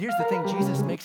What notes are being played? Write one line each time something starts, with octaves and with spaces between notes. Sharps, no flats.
F5
A#4
B4
G3
C#3
G#3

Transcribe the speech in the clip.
here's the thing, Jesus makes